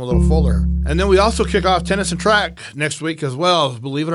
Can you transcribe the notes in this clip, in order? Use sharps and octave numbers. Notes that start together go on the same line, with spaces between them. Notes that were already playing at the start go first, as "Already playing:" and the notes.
C#2 F3